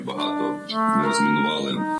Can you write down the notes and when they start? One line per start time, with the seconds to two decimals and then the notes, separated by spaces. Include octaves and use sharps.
0.13 D4
0.68 A3
1.03 A#4
1.74 D#4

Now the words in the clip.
багато розмінували.